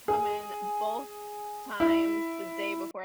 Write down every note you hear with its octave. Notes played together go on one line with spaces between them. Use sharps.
G#4
E4